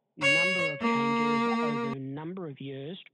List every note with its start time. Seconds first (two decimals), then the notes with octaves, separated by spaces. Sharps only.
0.21 C#5
0.80 A#3